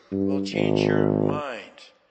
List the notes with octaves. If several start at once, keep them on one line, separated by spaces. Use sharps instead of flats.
G2
G#1